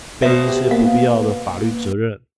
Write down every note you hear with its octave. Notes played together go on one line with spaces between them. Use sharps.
B2 C5 E5
G4
A#3 B3 B4 F5